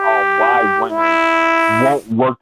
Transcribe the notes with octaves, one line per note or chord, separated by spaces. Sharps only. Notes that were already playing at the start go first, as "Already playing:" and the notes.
Already playing: G4
E4